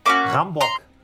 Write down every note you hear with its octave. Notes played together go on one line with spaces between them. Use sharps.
A#3 C#4 F#4 D6
A#5 C6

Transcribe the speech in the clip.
Rambock